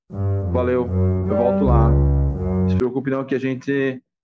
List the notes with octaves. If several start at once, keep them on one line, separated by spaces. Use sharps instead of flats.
G2
F2
F#2
G3
C#2
F#2